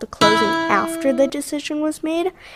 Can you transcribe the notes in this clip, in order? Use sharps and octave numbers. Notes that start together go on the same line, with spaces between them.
E4